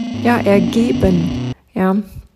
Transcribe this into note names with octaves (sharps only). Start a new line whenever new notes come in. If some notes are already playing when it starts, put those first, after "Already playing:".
Already playing: A3 B3
G#2
E2 C3 A#3 C4
C4 D4
B3 C#4
F#2 D3
B2